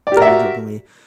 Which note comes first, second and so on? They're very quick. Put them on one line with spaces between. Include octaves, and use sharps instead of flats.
D5 G4 A#4 E5 F#4